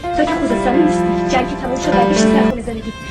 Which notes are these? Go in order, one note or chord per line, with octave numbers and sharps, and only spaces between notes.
F4
E4
G3
F3
F3
G3
A3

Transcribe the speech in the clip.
تو که خوزستانی نیستی جنگ که تموم شد برگشتی سر خونه زندگی